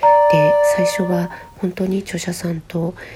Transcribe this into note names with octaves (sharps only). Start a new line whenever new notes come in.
D5 A#5